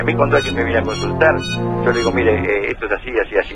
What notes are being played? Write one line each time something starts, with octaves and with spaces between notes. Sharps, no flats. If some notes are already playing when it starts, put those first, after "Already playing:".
Already playing: A#2 F#3
F2 C#3 G#3 D#6 F#6
F2 C3 F3 C#6 F6
A#2 F3 G#3 D#6 F#6
F2 C#3 F#3 C#6 F6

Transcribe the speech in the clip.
A mí cuando alguien me viene a consultar, yo le digo, mire, eh, esto es así, así, así.